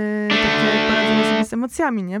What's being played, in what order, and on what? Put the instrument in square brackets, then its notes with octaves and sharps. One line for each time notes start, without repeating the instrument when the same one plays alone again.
[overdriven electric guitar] A3 D4